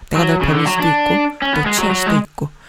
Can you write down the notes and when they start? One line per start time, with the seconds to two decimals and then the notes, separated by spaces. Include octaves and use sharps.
0.17 F#3
0.42 C#3
0.54 D3
0.67 F#3
0.80 D4
1.42 C#4
1.54 B3
1.66 G#3
1.79 F#3
1.91 F#3
2.07 G#3